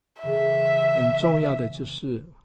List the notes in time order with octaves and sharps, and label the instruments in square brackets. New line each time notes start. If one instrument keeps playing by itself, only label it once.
[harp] E1 C#3 [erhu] E5